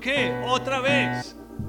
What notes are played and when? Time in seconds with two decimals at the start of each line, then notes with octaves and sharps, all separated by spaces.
0.16 B2 B4
0.88 B2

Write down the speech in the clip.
qué? Otra vez.